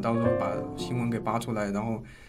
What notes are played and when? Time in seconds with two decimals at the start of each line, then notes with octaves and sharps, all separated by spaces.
0.14 C#5
0.24 G#1 C5 D5
0.52 D3
0.79 F3